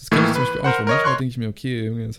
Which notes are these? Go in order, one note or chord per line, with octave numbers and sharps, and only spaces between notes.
A2 D#3 E3 A3 A#3
B4 B5
A#4 C5 F#5
A#4 C#5 D#5
C#5 C6 C#6 F#6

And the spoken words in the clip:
Das könnte ich zum Beispiel auch nicht, weil manchmal denke ich mir, okay, Junge, jetzt